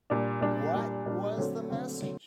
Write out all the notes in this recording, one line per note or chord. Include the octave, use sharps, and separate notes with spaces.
A#2 G3 D4
A#2 G3 D4
A#2 G3 D4
A#2 G3 D4
D3 F#3 A3 C4
D3 F#3 A3 C4
D3 F#3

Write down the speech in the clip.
What was the message?